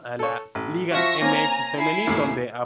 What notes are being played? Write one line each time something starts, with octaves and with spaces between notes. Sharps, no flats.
A4 C#5
A1
F3 F4 F#4 E5 C#6 A#6
A#3 C4 C#4 G#5 A#5
E4 G#5 C7
D#2 A2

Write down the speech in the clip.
a la Liga MX femenil, donde